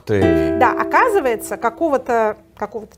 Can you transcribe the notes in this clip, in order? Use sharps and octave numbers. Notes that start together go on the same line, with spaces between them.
E4 G4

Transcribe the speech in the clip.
ты! Да, оказывается, какого-то какого-то